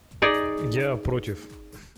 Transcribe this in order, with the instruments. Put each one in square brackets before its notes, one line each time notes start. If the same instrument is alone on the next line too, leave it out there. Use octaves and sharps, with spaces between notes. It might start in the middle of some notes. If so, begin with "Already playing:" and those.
[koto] D#4 G#4 D5